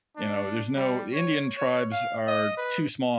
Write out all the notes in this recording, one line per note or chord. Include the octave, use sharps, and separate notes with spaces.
D4
G3
C#5
C#5
F5
D#5
B4